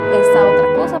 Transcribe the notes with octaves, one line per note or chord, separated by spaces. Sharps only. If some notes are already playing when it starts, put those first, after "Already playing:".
Already playing: G#2 E3 A#3 E4 G#4 B4
E2 D#3 G#3 D#4
D#3 A#3 C#4